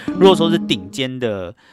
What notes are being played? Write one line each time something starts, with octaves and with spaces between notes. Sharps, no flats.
D4
F#3
A#3
G#3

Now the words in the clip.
如果说是顶尖的，